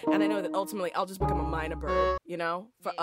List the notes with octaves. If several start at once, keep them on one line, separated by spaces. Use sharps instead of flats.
D#4 A#4
C2 D3 G#4
F#3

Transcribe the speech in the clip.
And I know that ultimately I'll just become a mynah bird, you know, for Yeah.